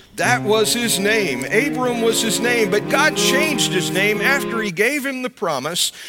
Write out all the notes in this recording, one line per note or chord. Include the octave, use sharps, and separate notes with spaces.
C3
C#3
C#3
D#3
C#3 F3
D#3 G3
F3 G#3
D#3 G3
F3 G#3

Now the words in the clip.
That was his name. Abram was his name, but God changed his name after he gave him the promise